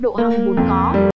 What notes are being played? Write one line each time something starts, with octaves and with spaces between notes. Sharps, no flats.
A#3
F2
G3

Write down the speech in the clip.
độ hăng vốn có.